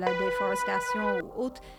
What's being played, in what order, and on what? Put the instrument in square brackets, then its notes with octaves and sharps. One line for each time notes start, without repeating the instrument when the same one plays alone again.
[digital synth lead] B4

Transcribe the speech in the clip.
la déforestation ou autre.